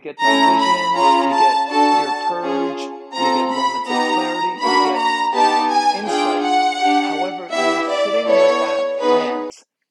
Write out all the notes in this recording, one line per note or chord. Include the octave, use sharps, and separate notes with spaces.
A3 C#4 E4 A#5
B5
C#4 F4 G#4 A#5
A5
D4 F#4 A4 A5
C#4 F4 G#4
C4 F4 A4 A#5
B5
B3 D#4 G4 A#5
A#3 D4 F#4 B5
A#5
B3 D#4 G4 A5
G#5
D4 F4 G#4 G5
F#5
D4 G4
B3 E4 G4 E5
D5
B3 E4 A4 C#5
B3 D#4 G#4 B4